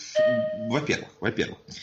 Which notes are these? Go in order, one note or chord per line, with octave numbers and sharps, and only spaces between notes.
D#5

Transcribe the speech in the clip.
Во-первых, во-первых,